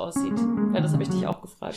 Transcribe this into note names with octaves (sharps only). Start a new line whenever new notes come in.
C#4
G#3
A#3
G#3
D#3
C#3
F#3